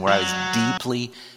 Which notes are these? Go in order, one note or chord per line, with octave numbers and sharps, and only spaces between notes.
F3
F#3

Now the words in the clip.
where I was deeply